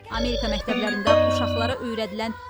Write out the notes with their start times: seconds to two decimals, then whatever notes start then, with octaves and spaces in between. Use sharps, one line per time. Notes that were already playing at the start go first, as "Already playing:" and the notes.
0.14 G#1 C#5 D5
0.69 A#3 B3
0.87 G#6
1.07 F#2 B3 D#4 D5 D#5 C#6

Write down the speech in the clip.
Amerika məktəblərində uşaqlara öyrədilən